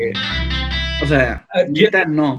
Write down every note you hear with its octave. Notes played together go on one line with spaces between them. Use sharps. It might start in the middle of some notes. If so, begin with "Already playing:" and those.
Already playing: A2 G3
C4
D4
C2 C3 E3 E4
C4
E4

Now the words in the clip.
o sea, ah, yo, no.